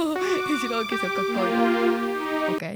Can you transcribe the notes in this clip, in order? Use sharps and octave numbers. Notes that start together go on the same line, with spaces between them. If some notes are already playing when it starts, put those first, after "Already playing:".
F#4 D6
G4
A#3 F4
D#4